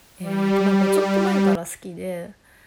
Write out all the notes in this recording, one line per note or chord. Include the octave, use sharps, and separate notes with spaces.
G3